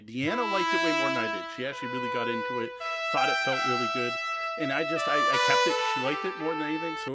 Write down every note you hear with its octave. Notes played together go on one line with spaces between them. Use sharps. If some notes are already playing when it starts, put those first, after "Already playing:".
E4
B4
E5
G5
E5
E5
D5
B4
A4
G4
A4